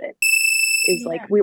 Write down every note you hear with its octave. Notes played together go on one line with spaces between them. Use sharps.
E7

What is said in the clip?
it is yeah. like we,